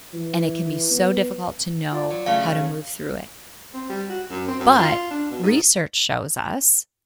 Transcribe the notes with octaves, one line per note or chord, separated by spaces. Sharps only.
E3
B3
F4 D5
F#3
C#3 A3 C#4 F5
C4
G3
F#4
F#2
C4
F#2
F4
D4
B2
G#2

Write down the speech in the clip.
and it can be so difficult to know how to move through it. But research shows us